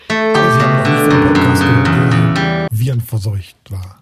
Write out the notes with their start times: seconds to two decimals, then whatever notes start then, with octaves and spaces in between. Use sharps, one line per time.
0.10 A3
0.35 G4
0.60 B2
0.85 D3
1.10 F#2
1.35 F#2
1.61 C#3
1.85 E2
2.11 E2
2.36 G3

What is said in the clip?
Aber Sie haben noch nicht von einem Podcast gehört, der virenverseucht war.